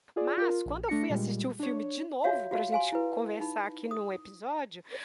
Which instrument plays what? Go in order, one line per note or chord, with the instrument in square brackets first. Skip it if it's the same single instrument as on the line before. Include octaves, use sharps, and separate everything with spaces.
[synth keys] F4 G#4 D5
F4 A#4
A#1
A3 D4 A#6 C#7
A#2 G3 G#3
D4 C#5
[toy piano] F4 F#4 C#5 E5 F5
F4 F#4 F5
F5 G#5 C6
E4 B4
D#4 B5
D#6